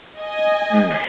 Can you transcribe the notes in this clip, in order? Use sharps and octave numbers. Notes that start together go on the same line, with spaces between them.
D#5 G#5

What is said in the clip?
Mm.